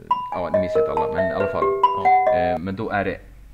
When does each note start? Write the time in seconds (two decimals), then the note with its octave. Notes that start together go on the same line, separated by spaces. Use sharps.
0.11 B5
0.32 G#5
0.54 D#5
0.75 A#4
0.97 A5
1.18 E5
1.40 B4
1.62 G4
1.83 B5
2.05 F#5
2.27 D#5